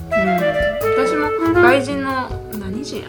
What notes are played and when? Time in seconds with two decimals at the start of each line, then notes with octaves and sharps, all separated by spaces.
0.11 E5
0.26 F5
0.40 D5
0.54 D5
0.82 A4
1.40 E4
1.54 F4